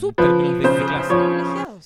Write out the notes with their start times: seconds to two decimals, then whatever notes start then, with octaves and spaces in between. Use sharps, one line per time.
0.18 F3 B4
0.64 C#3 C5
1.10 F3 C#5